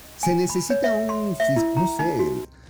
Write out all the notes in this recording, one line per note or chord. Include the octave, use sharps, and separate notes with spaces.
G#5
B5
C#5
E5
C6
E5
E4
A#5
D#4
F#4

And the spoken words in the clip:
se necesita un, no sé,